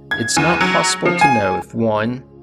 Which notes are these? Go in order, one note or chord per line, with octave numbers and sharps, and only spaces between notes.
G#6
E2
F#3
F3
G#5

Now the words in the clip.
it's not possible to know if one,